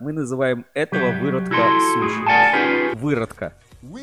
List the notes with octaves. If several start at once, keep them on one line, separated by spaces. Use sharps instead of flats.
C2 F#3 G4
E4 F#4 A4 C6
A2 G#4
A#4 D5 F#5 G#5 A5
C#4 D#4 F4 G4 G#4 B4